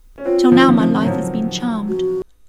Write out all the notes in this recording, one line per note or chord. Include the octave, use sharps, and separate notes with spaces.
C#4
C4 F4
F3
D#3
F3
F3
F#3
F3
F#4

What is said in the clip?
Till now, my life has been charmed.